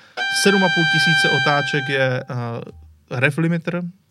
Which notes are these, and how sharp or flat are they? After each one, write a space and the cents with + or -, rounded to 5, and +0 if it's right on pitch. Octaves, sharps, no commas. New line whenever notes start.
G5 +5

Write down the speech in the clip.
7,5 tisíce otáček je uh, ref limiter,